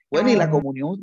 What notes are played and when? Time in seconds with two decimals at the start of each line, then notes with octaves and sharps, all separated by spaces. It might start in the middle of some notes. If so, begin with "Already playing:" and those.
0.14 G#3
0.34 D#3